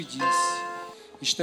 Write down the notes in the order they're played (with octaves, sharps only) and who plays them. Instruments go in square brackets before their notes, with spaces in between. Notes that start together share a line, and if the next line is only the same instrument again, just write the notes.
[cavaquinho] F4 C5 F5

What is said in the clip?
e disse: Este